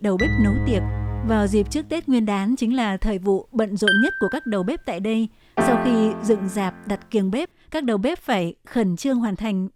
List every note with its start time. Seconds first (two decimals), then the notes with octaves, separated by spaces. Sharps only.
0.20 B1 G#2 B6
3.88 G6
5.57 F2 A3 G4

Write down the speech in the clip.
đầu bếp nấu tiệc. Vào dịp trước Tết Nguyên đán chính là thời vụ bận rộn nhất của các đầu bếp tại đây. Sau khi dựng dạp đặt kiềng bếp, các đầu bếp phải khẩn trương hoàn thành